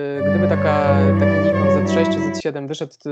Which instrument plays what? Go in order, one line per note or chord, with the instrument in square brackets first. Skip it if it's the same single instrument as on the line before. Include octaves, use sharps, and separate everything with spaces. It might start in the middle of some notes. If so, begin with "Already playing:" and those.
[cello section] G2 D3 G3 D5
C#5
G2 E3 G3
D5
G2 F#3 C#5
E4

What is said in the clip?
gdyby taka, taki Nikon Z6 czy Z7 wyszedł